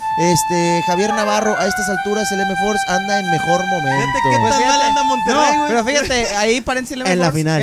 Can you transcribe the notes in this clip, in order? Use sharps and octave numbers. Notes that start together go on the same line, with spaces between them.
A5
G#5
D5
C5
G5
F#5
F5
F#5
G5
B5
A#5
A5
G#5
A5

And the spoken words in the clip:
Este, Javier Navarro, a estas alturas el M-Force anda en mejor momento. Fíjate qué Pues tan fíjate, mal anda Monterrey, no, güey. pero fíjate, ahí paréntesis En la final.